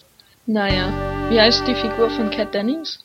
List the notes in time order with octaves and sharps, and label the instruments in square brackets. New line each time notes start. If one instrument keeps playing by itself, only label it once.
[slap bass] F#1 [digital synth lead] D4 [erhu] G4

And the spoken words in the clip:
naja. Wie heißt die Figur von Cat Dennings?